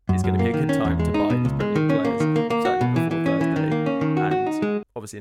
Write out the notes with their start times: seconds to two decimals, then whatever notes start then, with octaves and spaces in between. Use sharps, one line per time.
0.09 F#2
0.24 F#2
0.39 A#3
0.54 D#3
0.69 C#4
0.85 E2
0.99 G#3
1.14 D#4
1.30 B2
1.45 C#2
1.60 G#3
1.76 D#3
1.90 C#4
2.05 A#3
2.20 D#3
2.36 A#3
2.50 A#3
2.65 F#4
2.81 B2
2.96 E3
3.11 E3
3.26 C#4
3.41 E3
3.56 D#3
3.71 A#3
3.86 C#4
4.01 D#3
4.17 F#4
4.31 F#4
4.46 D#4
4.62 G#3